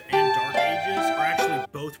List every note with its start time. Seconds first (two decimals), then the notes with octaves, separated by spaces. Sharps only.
0.12 G4 A5
0.54 D5 F5 G5
0.97 E4
1.38 G4 B4